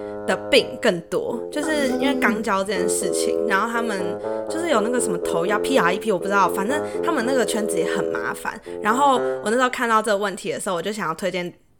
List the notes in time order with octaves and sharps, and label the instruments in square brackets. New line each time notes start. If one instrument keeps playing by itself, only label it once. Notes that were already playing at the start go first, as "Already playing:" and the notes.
Already playing: [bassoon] G#2
F2
E2
F2
E2
E2
G#2
A2
G#2
E2
F2
E2
F2
E2
F2
G#2
F2
F2
E2
F2
D3
C3